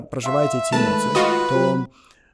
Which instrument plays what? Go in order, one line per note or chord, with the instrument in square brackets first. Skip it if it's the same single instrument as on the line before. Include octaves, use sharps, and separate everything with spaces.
[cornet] E5 [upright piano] F5 C6
[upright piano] D#3 G#3 A3 [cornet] B4 [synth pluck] A5
[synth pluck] F4 F#4 D#5
[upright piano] F#3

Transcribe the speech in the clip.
проживаете эти эмоции, то